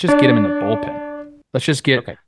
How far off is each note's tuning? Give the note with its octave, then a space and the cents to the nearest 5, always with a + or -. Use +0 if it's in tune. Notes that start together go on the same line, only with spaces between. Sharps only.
D4 +0 D5 -45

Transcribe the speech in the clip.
just get him in the bullpen. Let's just get Okay.